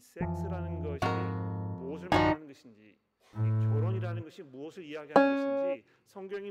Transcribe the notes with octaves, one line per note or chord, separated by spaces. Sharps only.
F2 E3 F3
F2 G#2 F#4 A#4
A1 F#2 D3 F3 D4 D#4 F#4 G#5
A2
C#4